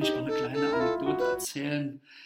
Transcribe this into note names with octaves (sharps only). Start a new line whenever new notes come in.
D#4 G4
A4
A4
E4 A#4
F4 A4
F#4
B4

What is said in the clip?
ich auch eine kleine Anekdote erzählen,